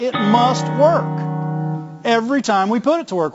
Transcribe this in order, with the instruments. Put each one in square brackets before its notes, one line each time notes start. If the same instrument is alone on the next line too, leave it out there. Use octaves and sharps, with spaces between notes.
[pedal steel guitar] D#3 F#3 C#4 D5 D#6